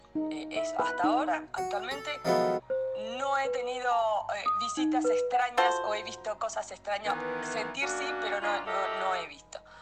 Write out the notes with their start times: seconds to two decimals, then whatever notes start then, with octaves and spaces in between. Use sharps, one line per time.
0.15 D#4
0.56 E5
0.79 B4
1.04 D#4
1.58 F#4
1.91 A4
2.25 D#3 F3 F#3 G#3 A3 B3
2.70 C5
3.45 B4
3.91 A5
4.46 D#6
4.77 D#4
5.04 B4
5.32 F#5
5.57 F4 F#4 A4 C5
7.04 D#3 E3 B3
7.81 A#3 C#4 D4 F#4
8.41 G#2 C#4 D4 F4
8.66 F3 G4 A4 A#4 D#5 E5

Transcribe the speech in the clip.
Eh, eso. Hasta ahora, actualmente, no he tenido eh, visitas extrañas o he visto cosas extrañas. Sentir sí, pero no, no, no he visto.